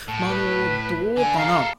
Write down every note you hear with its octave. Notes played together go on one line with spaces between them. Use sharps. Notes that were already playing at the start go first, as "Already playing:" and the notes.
A2 A5
B4
D3 G#5
A4 A#4 F5